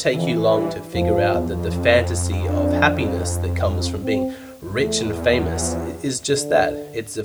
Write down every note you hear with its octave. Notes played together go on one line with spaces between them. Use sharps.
D3
F2 E3
G2
F2 F3
G2
E2
F2
E2
F2
D4
C4
E2 A3
F3
D3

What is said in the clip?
take you long to figure out that the fantasy of happiness that comes from being rich and famous is just that. It's a